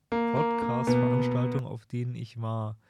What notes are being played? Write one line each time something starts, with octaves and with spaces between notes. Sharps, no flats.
A#3
A#3
A#3
B2 B3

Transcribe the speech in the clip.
Podcast-Veranstaltungen, auf denen ich war.